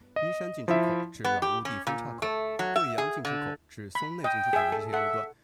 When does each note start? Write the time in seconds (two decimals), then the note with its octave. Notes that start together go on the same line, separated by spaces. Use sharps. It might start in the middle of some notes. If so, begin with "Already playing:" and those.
0.16 D#5
0.68 F3 E4 E5
1.24 B3
1.42 G4
1.65 C#4
1.87 A#2
2.22 A3
2.59 F#3
2.76 E5
2.98 G#4
3.25 D3
3.95 B5
4.24 D#5 G5
4.53 G#4 E5
4.72 A4
4.93 A4 E5 F#5